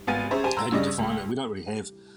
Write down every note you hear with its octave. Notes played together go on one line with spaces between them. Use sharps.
G#1 B3 F5 G#5 A6 D#7
C#4 G#4 C5 E5 A#5
G4 C5 G#5 A5
A#5 C6 E6
G2 C#3 G3 C#4 D5 D#5
C#2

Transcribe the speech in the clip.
How do you define it? We don't really have